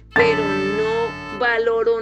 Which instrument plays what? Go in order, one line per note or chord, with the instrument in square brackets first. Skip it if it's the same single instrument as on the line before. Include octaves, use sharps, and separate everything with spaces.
[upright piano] F#2 D3 [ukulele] D4 [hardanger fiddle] A4 [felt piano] A6 B6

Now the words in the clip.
pero no valoro